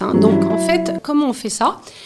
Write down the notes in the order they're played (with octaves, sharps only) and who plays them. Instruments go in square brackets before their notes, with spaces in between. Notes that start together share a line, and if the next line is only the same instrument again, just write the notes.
[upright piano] G2 E3 G3 C#4 [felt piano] F#3
[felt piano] E4
E4